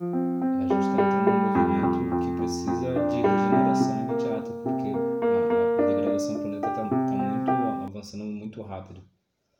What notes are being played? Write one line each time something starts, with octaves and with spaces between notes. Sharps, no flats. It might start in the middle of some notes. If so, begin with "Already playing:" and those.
Already playing: F3
C4
C4
G3
G3
G3
F2
F2
F2
F2
F2
D4
G3
C3
C3
A#3
A#3
C3
A#3
A#3
A#3
D4
D4
D4
G4
C3
C4
G4